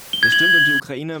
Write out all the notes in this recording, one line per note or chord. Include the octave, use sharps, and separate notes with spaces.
G7
G#6
F#7